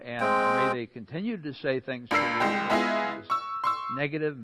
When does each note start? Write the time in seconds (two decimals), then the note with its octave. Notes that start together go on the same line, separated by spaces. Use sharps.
0.20 G#3 C4 G5
2.11 C#2 D4 A#4 E6 C7
2.40 C2 G#3 G5
2.70 G#3 B3 E4 F4 G#4 D#5
3.30 C#6 E6
3.64 C6 C#6 E6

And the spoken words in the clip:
and or may they continue to say things to you. They're just negative,